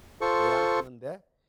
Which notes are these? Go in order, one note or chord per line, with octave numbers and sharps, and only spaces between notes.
F4 A4 C5 C#6